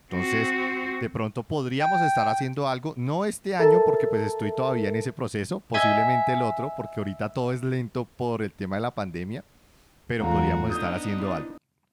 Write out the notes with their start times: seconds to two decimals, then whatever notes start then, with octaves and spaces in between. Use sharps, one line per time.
0.13 C4 F#4
1.80 G5
3.60 A4 A#4 E5 A5
5.74 D#5 E5 G#5
10.20 E2 G#3 A3 C4 F4 F#4 F5 A#5
10.70 B3 D4 D#4 D#6 G6
11.17 C4 E4 D5